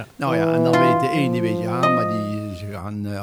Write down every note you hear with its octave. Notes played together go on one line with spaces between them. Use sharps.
E3
F4 C6
F3
D#5